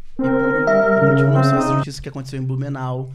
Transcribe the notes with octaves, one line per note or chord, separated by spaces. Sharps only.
C4 A#4
G3 E5
C#3
C4
D#4